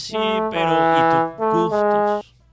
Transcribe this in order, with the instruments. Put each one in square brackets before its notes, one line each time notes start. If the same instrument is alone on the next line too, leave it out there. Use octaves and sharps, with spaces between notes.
[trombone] A3
E3
A3
G#3